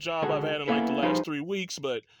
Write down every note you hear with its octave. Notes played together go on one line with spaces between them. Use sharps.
D3 G#3 F#4 G#4 A4
A#3 B3 C#4 E4 A4 B4
F3 G3 D#4 G#4 B4 C5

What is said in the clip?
job i've had in like the last three weeks but